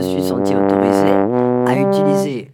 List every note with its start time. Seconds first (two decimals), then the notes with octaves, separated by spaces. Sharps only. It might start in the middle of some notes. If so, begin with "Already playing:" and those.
Already playing: F#2
0.36 G2
1.29 B2
1.76 G3